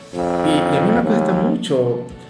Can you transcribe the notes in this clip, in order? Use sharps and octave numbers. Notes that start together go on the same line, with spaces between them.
F2
D#2